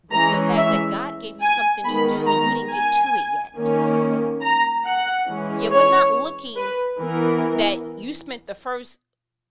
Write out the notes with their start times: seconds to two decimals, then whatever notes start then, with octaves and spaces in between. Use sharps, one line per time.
0.12 E3 G#3 C#4 A#5
0.56 E5
1.42 G#5
1.84 D#3 G#3 B3 B5
2.27 A#5
2.70 G#5
3.56 D#3 A#3 C#4
4.42 A#5
4.85 F#5
5.28 E3 G#3 C#4
5.71 C#5
6.56 B4
6.99 E3 B3 A#4